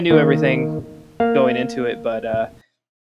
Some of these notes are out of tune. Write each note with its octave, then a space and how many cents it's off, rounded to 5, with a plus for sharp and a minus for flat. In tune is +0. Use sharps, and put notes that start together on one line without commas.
D#3 +5 A#3 -15
A#3 -10 F5 +0